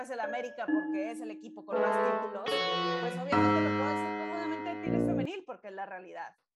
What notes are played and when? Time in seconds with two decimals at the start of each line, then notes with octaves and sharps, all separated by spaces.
0.23 D5
0.68 D#4
1.72 G#3 A3 B4
2.48 F3 F#4 A4 B4 C#5
3.32 G#2 E6
4.86 A#1